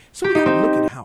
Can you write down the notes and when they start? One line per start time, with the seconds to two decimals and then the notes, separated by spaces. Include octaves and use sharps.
0.24 G4
0.35 D#4
0.46 C4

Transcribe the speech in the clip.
So we got to look at how